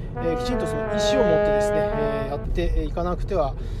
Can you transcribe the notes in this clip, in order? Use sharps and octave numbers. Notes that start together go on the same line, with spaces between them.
B3
A3
G#3
A3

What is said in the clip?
えー、きちんとその意思を持ってですね、えー、やっていかなくては